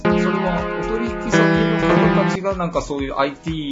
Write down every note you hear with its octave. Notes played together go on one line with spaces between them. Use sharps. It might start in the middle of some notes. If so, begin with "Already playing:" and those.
F3 G#3
E3 G3
E3
F3
E3 G3